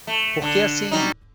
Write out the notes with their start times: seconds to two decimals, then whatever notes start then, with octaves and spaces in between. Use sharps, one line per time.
0.07 A3
0.42 D3
0.91 F#3 G3 D#4